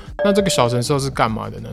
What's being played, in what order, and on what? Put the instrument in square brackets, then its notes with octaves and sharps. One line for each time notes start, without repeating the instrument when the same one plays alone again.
[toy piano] D5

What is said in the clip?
那这个小神兽是干嘛的呢？